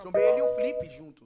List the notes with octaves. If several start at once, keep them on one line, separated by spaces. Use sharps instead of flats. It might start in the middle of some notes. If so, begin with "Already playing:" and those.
B4 D#5